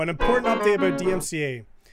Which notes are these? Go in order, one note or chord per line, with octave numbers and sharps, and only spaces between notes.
F3 G#3 A#3 C#4 B4
A3 A#3 D4 F#4 A4 C5
G#3
A#2 C#3 C#4
A#2 D3 F#3 G3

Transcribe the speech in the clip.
An important update about DMCA.